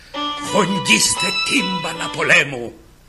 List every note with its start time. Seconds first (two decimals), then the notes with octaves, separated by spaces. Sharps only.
0.13 D4
0.47 B4
0.85 B5
1.17 E6
1.59 B4
1.97 D4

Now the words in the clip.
βογγίστε τύμπανα πολέμου,